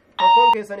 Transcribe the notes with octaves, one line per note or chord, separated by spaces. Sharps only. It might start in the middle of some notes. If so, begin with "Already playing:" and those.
A#5